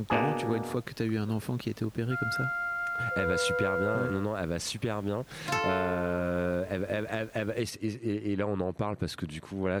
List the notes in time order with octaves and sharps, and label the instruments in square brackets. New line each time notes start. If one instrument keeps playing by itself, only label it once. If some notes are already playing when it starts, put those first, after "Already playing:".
[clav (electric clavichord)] B2 A#3 D4 G#4
[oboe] F5
[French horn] B4
[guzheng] F4 A4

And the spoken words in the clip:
que parent. Tu vois une fois que tu as eu un enfant qui a été opéré comme ça. Elle va super bien. Non, non, elle va super bien. Euh, elle, elle, elle, et, et, là, on en parle parce que du coup, voilà,